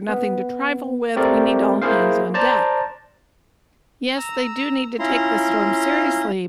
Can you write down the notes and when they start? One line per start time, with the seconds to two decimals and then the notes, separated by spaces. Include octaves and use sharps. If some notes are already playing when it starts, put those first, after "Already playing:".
0.09 B3
1.16 A3 C4 G4 A#4 D5
1.82 A#3 E4 G#4 C5 F5
2.34 C5 D5 A5 A#5
4.17 A#5 E6
4.99 C#4 E4 F4 A#5 C6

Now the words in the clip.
nothing to trifle with. We need all hands on deck. Yes, they do need to take the storm seriously,